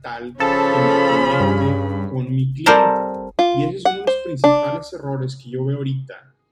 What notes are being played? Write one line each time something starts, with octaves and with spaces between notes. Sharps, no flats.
C#3 F3 C#4 A4 B5
G2
G3 C4 A4 A#4 C5 A5
F4
F#5
C5
D4